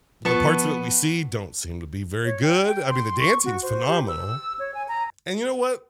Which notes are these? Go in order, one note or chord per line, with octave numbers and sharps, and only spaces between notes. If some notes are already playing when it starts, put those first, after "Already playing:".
F3 B3 A5 C#6
C#5
G5
G5
C6
C#6
F#4
C5
G4
E6
C#5
G#5
A#5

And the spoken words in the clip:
the parts of it we see don't seem to be very good. I mean, the dancing's phenomenal. And you know what?